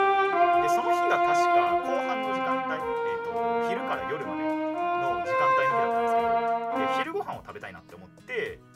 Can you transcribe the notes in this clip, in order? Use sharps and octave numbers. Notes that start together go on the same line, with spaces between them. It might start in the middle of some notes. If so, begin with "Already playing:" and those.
Already playing: G4
F4
F4
C4
A#4
A#3
C4
D#4
F4
C5
A#3
C4